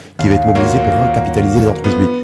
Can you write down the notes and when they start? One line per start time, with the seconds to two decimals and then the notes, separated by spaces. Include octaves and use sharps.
0.19 D#2 F5
0.55 A#3 F4 F#4 C#5 F5
1.84 A2 F3 B3